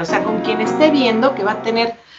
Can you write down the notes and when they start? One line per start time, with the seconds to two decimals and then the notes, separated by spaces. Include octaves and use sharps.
0.08 F2 C#3 F#3 D#4
0.27 F4
0.45 F#4
0.64 C3 F#3 A#3